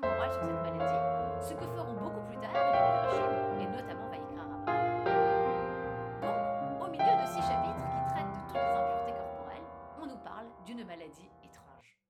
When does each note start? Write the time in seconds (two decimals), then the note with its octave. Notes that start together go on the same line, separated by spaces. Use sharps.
0.03 F2 C5 E5
0.41 E3
0.80 A#3 C#5 F5
1.19 F2
1.58 A#2
1.97 G#3
2.35 C4
2.55 C#5 F5
2.73 A#2 E5 G5
3.05 C5
3.12 G2 G4 A#4
3.51 G3
3.90 C4
4.29 G2
4.67 A#2 F4 G#4
5.06 F3 G4 A#4
5.45 C4
5.83 A#2
6.22 G#3 C#5 F5
6.61 C#3
6.99 F3 E5 G5
7.39 E2
7.77 C3
8.15 G3
8.55 A#3 C#5 F5